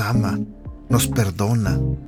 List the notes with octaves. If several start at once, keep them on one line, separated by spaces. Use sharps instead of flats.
A2 G#3 C#4
C#2 C#3 G#3 C4
C2 C3 D#3